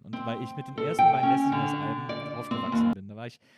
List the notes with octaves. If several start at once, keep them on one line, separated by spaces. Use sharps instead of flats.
C4
A4
G5
C#4
D3
D5
C4
D#2